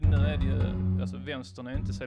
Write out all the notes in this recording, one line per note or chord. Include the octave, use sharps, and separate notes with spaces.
F#2
F#2
E2
F#2
F#2
G2